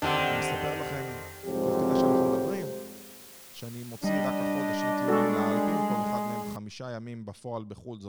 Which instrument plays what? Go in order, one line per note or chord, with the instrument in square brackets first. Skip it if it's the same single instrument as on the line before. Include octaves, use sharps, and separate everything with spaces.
[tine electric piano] F2 G4 F#5 [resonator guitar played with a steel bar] D3 C4 D4 [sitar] D#3
[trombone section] C2 F2 G#2 F#3 G4 C5
[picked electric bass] G3 [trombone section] D4 [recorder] D#5
[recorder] G#3 [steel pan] F#4 A4